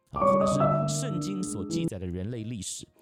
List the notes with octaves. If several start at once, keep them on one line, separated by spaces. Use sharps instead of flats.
D6
G3 C#5 C#6
D#5 D#6
D3
E5 E6
A#3
D4
G#3
E3